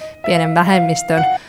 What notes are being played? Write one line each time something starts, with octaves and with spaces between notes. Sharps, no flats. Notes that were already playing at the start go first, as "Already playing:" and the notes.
Already playing: D#5
E5
F5
F5
F#5